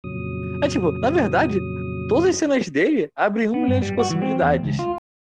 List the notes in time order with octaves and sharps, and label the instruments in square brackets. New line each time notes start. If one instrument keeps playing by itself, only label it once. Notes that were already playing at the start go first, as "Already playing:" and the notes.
[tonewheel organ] F2 A#2 C#3 F#3 D#6
[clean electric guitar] B3
G2
G3
F#4
E3
C4
E2
C#2
F4